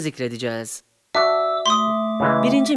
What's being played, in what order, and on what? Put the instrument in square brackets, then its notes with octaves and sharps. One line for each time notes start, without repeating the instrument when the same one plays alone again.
[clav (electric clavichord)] D4 F#4 [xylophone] E5 [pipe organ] D6 E6
[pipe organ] A3 E5 D6 [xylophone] C6 D#6
[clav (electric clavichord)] C#3 E3 G#3